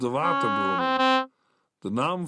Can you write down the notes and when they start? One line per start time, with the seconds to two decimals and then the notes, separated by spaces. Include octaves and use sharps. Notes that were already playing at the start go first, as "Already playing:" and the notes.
0.23 C#4
0.80 C4
0.99 C4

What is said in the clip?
de waterbronnen. De naam